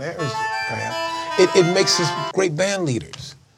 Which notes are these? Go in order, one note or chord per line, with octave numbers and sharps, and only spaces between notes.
A3
A4
G5
A5
E4
B5
D#4
E4
F5
G3
F3
E4